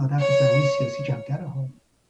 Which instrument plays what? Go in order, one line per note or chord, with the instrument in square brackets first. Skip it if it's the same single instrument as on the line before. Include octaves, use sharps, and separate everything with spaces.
[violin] C#5